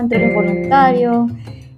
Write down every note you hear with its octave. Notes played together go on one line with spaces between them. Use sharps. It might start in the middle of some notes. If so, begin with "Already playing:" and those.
F3 G3 C7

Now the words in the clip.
entre los voluntarios,